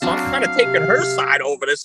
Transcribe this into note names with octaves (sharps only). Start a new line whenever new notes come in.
F#3 C4 D4 F5
C3